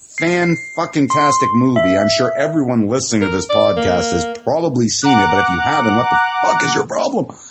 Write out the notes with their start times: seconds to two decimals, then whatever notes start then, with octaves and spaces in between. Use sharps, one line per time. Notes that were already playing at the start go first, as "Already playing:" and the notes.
0.18 C7
0.43 C7
1.10 C6
1.76 E5
3.22 A#4
3.50 D5
3.77 A#3
5.02 F#5 A#5 D6 F#6